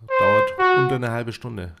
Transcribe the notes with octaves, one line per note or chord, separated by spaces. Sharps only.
C5
F#4